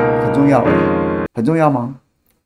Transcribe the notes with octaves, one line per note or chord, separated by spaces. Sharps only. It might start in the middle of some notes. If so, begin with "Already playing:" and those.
Already playing: C#2 B2 A#3 D#4 A#4
F2 D#3 G#3 C#4 F4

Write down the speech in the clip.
很重要，诶，很重要吗？